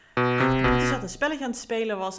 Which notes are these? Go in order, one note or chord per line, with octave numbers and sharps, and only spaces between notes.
B2
C3
B2